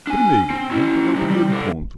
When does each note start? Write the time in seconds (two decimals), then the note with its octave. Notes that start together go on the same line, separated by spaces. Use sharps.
0.07 D4 G#5
0.50 C4
0.71 C#4 E4
1.15 C3 G3
1.30 G3
1.49 C3 A4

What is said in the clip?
Primeiro, vamos pegar o primeiro ponto.